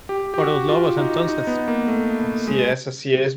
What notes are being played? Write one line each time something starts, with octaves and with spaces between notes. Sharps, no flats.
G4
G4
F#4
F4
D#4
D#4
B3
A#3
A3
G#3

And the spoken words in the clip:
por los Lobos, entonces. Así es, así es.